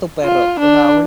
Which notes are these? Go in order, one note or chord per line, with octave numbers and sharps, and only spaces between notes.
F4
D4